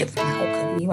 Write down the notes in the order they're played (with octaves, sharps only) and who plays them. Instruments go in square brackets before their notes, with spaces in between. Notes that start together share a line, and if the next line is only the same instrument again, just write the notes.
[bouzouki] A3 E4 A4